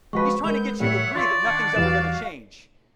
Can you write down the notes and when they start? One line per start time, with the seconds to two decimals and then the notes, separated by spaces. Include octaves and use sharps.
0.13 F3 G#3 F#4 B4 C#6 B6
0.44 G#3 B3 A#4 G6 F7
0.80 A2 G3 C#5 E5 F#5
1.15 F4 D5 C6 C#6
1.45 D#3 D4 F#5 G#6
1.76 E2 E3 G3 F#4 F5 E7